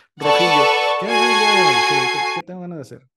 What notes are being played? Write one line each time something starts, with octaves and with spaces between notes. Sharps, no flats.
A4 B4 D5 F#5 A5 C#6
F#4 A4 G#5 C7